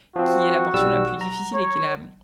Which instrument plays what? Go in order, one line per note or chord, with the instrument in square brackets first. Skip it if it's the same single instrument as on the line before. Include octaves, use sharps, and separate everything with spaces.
[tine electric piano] F3 C4 [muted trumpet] F#4
[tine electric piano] B1 G3 E6
A#5
[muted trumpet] C#5